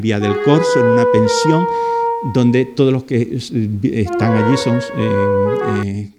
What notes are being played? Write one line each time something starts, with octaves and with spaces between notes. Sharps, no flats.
F#4
G#4
B4
A#4
F4
C#5
B4
A#4
C#5
B4
G#4
F#4